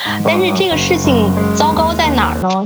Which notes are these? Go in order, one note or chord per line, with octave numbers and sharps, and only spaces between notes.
G#2
F#3
F#1
F#2
G#3
D#2
D#2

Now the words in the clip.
但是这个事情糟糕在哪儿呢？